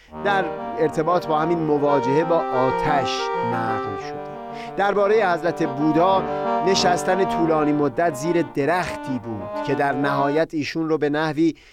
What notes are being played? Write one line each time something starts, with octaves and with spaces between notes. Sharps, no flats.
D#2
D#3
G3
A#3
D#2
D#3
G3
A#3
D#2
D#3
G3
A#4
F3
C4
G4
A#4
F3
C4
G4
A#4
F3
C4
G4
D3
D3
G3
A#3
D3
D3
G3
A#3
D3
D3
G3
A#3
A#3
D#2
D3
G3
A#3
D#2
D3
G3
A#3
D#2
D3
G3
A#2
A#2
G#3
D4
A#2
A#2
G#3
D4
A#2
A#2
G#3
D4
D3
D3
G#3
D4